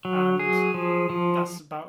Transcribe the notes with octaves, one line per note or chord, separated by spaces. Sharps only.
F#3
G#4
F3
F3